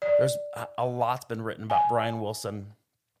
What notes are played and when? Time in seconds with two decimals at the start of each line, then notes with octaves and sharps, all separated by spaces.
0.02 D5
1.70 G#5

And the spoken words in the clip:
There's a lot's been written about Brian Wilson,